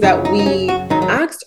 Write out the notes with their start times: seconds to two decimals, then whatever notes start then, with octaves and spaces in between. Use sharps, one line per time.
0.03 F#2 C#3 F#3 D#4
0.25 D#4
0.39 D#4
0.46 C#4
0.68 F#4
0.90 G#2 D#3 F#3 D#4
1.02 F#3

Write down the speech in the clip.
that we asked